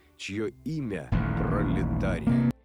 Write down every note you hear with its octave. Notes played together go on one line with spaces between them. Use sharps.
D#1 A1 D#2
G2 C3 A#3